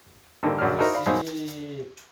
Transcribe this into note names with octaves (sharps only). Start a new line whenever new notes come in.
G#1 D3 G3 A#3 A#4
A#1 F#2 F#3 D4 F6
D#4 E4 F#4 A#4 C5 D#5
D5 F5 B5
F#2 B2 G#3 C5 D#5 F5